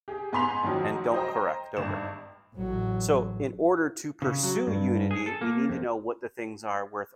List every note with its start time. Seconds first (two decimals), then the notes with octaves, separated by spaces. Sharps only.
0.08 G4 G#4
0.32 G#2 B3 G#5 C6 B6 F7
0.63 G#2 D#3 F3 F#3
1.14 C5 D#5 G5 A#5
1.77 G#1 G2 E7
2.55 A1 F#3
4.22 C#3
4.43 F#3
4.67 G2
5.11 G#4
5.26 A4
5.41 A#3
5.69 F2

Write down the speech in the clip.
and don't correct over. So, in order to pursue unity, we need to know what the things are worth